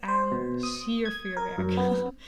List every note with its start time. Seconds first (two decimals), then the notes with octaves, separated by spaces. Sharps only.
0.08 C5
0.32 B2
0.63 D#6
1.05 G#6
1.37 A#4
1.58 F#2
1.77 B3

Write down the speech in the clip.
aan siervuurwerk.